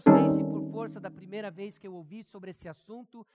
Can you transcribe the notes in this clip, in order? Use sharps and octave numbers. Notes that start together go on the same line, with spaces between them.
D#3 G3 C4 C#4 D#4 A4